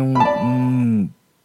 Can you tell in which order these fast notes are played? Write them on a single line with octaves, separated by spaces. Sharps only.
B5 A5 D5